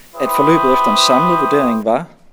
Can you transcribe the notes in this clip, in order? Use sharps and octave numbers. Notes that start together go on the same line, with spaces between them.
E4 G4 B4 C5 B5 D#6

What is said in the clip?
at forløbet efter en samlet vurdering var,